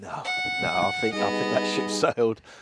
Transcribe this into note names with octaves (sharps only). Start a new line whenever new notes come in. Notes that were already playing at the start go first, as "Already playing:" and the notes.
F#5
G3 B3 D#4 G#4 D#5